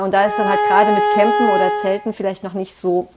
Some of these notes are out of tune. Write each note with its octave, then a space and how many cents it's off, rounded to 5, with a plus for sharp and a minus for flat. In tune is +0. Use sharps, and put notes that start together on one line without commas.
G#4 +10